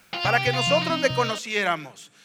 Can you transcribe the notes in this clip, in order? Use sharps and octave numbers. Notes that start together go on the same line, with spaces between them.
F4
C3 G4
C3
F4
F3
D#4
C4
C3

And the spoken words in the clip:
para que nosotros le conociéramos.